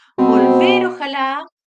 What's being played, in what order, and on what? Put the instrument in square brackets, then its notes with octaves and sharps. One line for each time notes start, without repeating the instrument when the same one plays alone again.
[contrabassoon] B2 [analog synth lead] C4